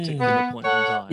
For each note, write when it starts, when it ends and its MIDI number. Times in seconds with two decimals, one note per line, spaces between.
0.21 0.49 59
0.64 0.95 69
0.64 0.95 73
0.64 0.95 78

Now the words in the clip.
particular point in time.